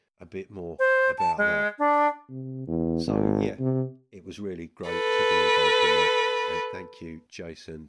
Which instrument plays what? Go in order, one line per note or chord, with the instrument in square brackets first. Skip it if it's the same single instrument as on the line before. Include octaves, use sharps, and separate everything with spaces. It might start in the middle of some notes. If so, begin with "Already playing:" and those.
[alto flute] C5
A5
G#3
D4
[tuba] C3
E2
G#1
C3
[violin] A4 B4